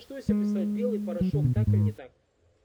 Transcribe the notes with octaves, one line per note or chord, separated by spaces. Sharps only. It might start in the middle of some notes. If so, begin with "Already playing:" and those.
G#3
F#3
D3
B2
A2
G#2